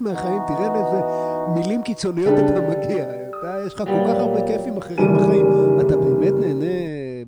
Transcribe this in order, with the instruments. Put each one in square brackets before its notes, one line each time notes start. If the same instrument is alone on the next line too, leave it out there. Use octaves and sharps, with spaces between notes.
[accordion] E3 B3 D#4 F#4
[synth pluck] C#3 D4 [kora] G3 A4 B4
[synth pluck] D#6
[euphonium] A#2 [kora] F#3 G3 B3
[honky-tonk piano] F#1 D#3 E3 G3 G#5 D#7